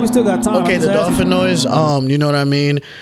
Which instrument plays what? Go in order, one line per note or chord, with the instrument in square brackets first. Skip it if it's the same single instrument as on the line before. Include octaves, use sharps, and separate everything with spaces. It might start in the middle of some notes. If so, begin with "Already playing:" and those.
Already playing: [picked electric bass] C2 A3 B3
A#2
A#2
C2
E2 A#3 C4
B2
B2